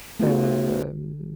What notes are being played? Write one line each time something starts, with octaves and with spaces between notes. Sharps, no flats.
A3 B3 D#4 F4 F#4 G#4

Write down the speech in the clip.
Euh,